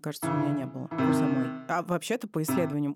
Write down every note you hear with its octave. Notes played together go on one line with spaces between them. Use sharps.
C#3 E3
E3
C3 D#3
C3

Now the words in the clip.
кажется, у меня не было у самой. А вообще-то, по исследованиям,